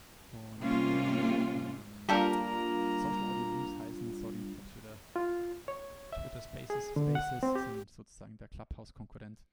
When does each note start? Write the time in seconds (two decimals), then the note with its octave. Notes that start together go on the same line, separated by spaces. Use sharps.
0.61 C3 G3 A#3 C#4 F4
2.09 G3 A#3 D4 F4 G4 A4 A#4 A#5
5.16 F4
5.68 C#5
6.13 E5
6.70 G#4
6.96 D3
7.15 F#5
7.43 C4
7.55 G4